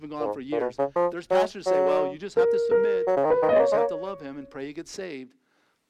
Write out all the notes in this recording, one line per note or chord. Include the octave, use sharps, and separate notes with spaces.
A#2
G#2
A#2
B2
C#3
F3
F#3
F#3
A#4
A#4
F#3
C#3
D#3
B4
D#3
D#5
G#3 C#5
A#3
G#3
A#3